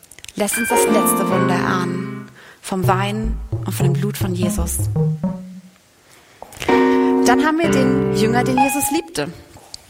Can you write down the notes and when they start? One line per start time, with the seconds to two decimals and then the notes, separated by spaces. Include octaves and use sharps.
0.52 G6 D7
0.70 C4 C#4 F#4 G#4 A#4
0.86 F3 A3 A#3 C4 D4
1.30 C3 G#3 C4 C#6 F#6
2.84 B2
3.24 G#1
3.52 A2
3.81 C#3
4.21 A2
4.43 G#3
4.58 C#2
4.79 G#2
4.96 D#3
5.24 F#3
6.69 C4 D4 F#4 A#4
7.64 C2 D3 G3
8.58 G#5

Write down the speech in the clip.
lässt uns das letzte Wunder erahnen, vom Wein und von dem Blut von Jesus. Dann haben wir den Jünger, den Jesus liebte.